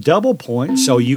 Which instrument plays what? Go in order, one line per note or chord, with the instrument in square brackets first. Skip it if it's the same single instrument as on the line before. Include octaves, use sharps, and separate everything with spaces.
[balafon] C4